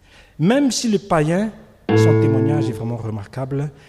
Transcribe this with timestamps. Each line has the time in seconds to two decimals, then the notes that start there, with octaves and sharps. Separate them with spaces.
1.89 A2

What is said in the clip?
Même si le païen, son témoignage est vraiment remarquable,